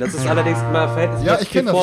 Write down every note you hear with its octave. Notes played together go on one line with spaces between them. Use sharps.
C3
A#2